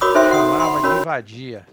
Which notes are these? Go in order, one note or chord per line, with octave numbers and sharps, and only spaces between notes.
F#4 A#4 C#5 B5 D6 D#6
D#4 A4 C5 E5 G5 C6
F#4 F#5 C6 D#6
F#5 B5 C6
C#4 F#4 A#4 C#5 B5